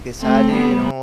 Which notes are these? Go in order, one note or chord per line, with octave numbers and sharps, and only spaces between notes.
A3 C4
G3 B3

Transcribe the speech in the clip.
que sale, ¿no?